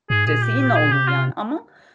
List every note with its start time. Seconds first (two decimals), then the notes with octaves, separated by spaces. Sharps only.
0.10 G#2 G#4
0.26 A#2 G#4
0.43 G4
0.59 G4
0.76 G#4
0.91 C3 G4
1.08 F4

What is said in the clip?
stresi yine olur yani ama